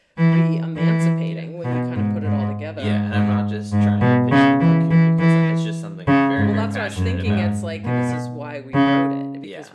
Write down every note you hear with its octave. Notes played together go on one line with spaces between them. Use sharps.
E3
E3
B2
G#2
G#2
G#2
G#2
G#2
B2
C#3
E3
E3
E3
C#3
G#2
F#2
G#2
B2
C#3